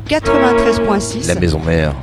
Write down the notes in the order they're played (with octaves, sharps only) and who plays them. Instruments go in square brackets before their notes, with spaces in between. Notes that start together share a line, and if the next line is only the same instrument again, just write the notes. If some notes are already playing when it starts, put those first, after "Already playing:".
[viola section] A#3 C#4 E4